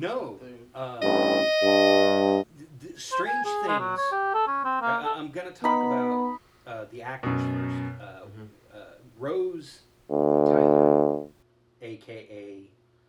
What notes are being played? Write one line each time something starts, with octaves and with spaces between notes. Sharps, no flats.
A1 G2 D#5
G2
C5
G#5
G#4
G#3
F#3
C#5
G4
A4
C#4
C4
A#3
A4
B3 D#4 B5
F#2 B2
D2